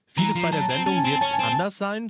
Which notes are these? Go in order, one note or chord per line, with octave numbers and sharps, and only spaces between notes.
E3 A#5
F3
F#3 A5
C4
C#4 A5
G#5
C4 A5
C#4 A5
G#5
C4
A5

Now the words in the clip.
Vieles bei der Sendung wird anders sein.